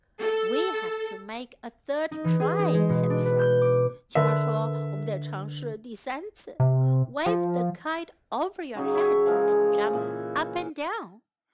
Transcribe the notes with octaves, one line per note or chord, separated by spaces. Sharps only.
A4
D#4
E3
G#4
D#4
G#3
B2
D4
B4
G6
D6
D3 A#4 B4 E5
C3
F3
C#3 F#3 D#4
C#5 E5
E3 F3 G#3 A#4
A#2 E3 E5